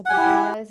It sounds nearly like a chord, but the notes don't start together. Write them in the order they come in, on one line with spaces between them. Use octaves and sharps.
F#5 G#5 G4 E4